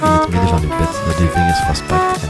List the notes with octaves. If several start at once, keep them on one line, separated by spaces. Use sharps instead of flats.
D#4
A#3
E4
C#5
G5
F#4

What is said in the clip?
in het midden van uw bed, dat uw vingers vastpakt en